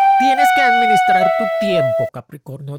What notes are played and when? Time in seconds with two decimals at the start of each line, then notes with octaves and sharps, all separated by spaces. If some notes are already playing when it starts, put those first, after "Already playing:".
Already playing: G5
0.36 F#5
1.19 E5